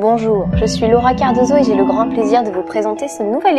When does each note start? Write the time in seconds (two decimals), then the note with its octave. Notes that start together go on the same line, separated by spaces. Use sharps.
0.10 D#3
0.26 F3
0.35 F#3
0.41 F3
0.58 C4
1.10 G#3
1.24 A#3
1.37 C4
1.53 C4
1.64 C#4
1.74 C4
2.22 C#4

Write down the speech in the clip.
Bonjour, je suis Laura Cardozo et j'ai le grand plaisir de vous présenter ce nouvel